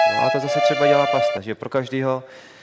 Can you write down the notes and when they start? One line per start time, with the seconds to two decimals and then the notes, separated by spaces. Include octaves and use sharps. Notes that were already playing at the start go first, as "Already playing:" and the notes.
Already playing: E5 G#5
0.46 D5 F5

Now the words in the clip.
no a to zase třeba dělá pasta, že pro každého,